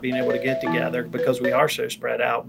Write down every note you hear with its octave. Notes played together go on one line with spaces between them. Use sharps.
E5
B4
C#5
E5
E3 B3 E4
B4
C#5